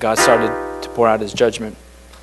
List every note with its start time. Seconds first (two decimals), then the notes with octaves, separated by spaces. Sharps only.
0.17 D#4 F4 G4 B4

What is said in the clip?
God started to pour out his judgment.